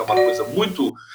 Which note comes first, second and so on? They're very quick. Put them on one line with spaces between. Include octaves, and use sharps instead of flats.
F#5 F#4 D5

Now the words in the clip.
uma coisa muito,